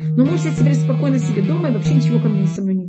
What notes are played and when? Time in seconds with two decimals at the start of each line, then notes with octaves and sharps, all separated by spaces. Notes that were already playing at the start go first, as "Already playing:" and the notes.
Already playing: D#3
0.25 F3
0.56 D#3 F#3
1.21 F#3
1.32 F3
1.44 E3
1.54 F3
1.85 D#3 E3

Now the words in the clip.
Но может я теперь спокойно себе дома и вообще ничего ко мне со мной не